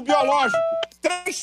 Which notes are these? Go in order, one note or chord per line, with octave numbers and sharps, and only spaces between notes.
G5
D#5
C6
F6
E5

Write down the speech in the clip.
biológico. Três